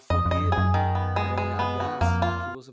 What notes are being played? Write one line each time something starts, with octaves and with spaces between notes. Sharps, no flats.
F2 D#5
F2
D#5
F#2
G#4
F#2
D#3
B3
G#3
G#3
B3
F#4
F2 A#3
F4